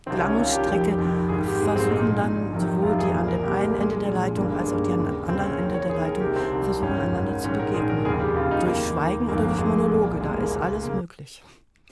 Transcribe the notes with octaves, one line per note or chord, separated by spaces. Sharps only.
C2 C3 D#3 C4
C#4
C2 C3 D#3 F4
G4
F1 F2 D#3 G4
F1 F2 D#3
G#1 G#2 D#3 G#4
G4
G#1 G#2 D#3 G#3
C4
A#1 A#2 D#4
A#1 A#2
F1 F2 C3 D#3
F1 F2 C3 D#3 F4
G#4
C2 A#2 G#4
A#4
C2 A#2 G4
A#3
A#1 A#2 G#3
A#1 A#2
G1 G2 D#3 A#3
G#3
G1 G2 D#3 A#3
D#2 C#3
D#2 C#3 C4
C#4
D#2 D#3 A#4
C#5
D#2 D#3 G#4
A#4
C2 C3 D#3 G4
C4
C2 C3 D#3
G#1 G#2 D#3 C#4
G#1 G#2 D#3
A#1 G#2 D#3 C#4
A#4
A#1 G#2 D#3 G#4
A#4
F1 D#2 C#3 G#4
G4
F1 D#2 C#3 F4
D#4
D#2 D#3 A#3
D#2 D#3
G1 F2 D#3 A#3
A#3
G1 F2 D#3 G#3
C2 A#2
C2 A#2 G#3
A#3
C#2 C#3
A#3
C#3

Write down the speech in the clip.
langen Strecke versuchen dann sowohl die an dem einen Ende der Leitung als auch die an dem anderen Ende der Leitung versuchen einander zu begegnen. Durch Schweigen oder durch Monologe, da ist alles möglich.